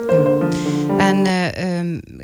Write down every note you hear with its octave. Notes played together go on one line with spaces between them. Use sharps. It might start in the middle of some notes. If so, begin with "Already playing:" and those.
Already playing: A#3
C5
D3
C5
F3
D3
G3